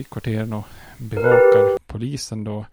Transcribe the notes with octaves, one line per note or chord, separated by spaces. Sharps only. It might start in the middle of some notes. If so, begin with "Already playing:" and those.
A#4
B4
G4